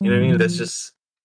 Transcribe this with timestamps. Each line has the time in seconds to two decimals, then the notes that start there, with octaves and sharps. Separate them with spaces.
0.01 G3
0.10 A2
0.19 E3
0.29 F3